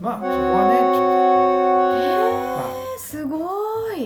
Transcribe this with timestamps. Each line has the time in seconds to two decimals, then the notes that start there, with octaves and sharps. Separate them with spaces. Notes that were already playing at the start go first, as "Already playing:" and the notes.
0.21 C4 F#4 C#5 F#5